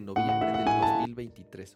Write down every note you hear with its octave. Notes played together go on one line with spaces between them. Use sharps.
A2 F#5
F#5
A2 E5
F#5
A2 G#5
A5